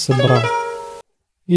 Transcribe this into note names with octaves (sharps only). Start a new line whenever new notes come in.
G4
C#5
G#4
E5
A#4